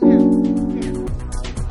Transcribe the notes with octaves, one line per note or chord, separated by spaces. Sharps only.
F#3 A#3 C#4 D4